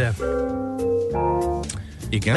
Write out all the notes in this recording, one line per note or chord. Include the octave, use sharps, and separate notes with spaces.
C4 G#4 B4 C#5
A#4
F3 D#5 G#5 A#5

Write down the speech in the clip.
ide! Igen?